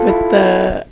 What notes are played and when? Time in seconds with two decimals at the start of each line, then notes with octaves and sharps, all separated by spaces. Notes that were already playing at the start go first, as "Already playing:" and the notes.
Already playing: F4 A4
0.09 E4